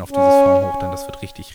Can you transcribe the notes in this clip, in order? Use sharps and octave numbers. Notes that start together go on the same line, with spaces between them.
C#4